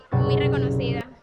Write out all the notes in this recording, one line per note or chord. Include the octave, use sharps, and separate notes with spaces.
F#1 C2 B2 C#6 A6